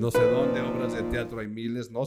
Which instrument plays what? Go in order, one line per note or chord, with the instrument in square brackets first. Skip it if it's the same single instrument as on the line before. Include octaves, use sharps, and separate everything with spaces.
[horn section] A#2 D#3 F3 [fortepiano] B4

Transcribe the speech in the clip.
no sé dónde, obras de teatro hay miles, ¿no?